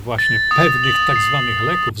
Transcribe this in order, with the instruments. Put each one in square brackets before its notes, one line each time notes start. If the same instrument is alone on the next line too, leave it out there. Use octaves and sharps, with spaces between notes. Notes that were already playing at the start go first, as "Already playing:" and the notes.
[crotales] A6
D#6
F#7
C7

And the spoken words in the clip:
właśnie pewnych tak zwanych leków